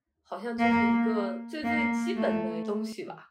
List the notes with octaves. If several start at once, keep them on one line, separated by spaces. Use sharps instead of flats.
A#3
A#3
A3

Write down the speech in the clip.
好像就是一个最最基本的东西吧。